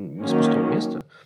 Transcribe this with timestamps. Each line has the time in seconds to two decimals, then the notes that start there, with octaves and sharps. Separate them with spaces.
0.22 D#3 F#3 A#3 C#4